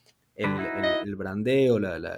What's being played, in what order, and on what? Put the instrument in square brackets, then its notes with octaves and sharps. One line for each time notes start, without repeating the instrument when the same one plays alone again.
[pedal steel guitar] D3 G3 B4
D#4 E4 F#4
[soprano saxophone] D#5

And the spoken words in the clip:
el, brandeo, la,